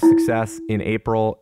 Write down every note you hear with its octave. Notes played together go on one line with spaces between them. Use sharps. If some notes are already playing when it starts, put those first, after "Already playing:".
E4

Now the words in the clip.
success in April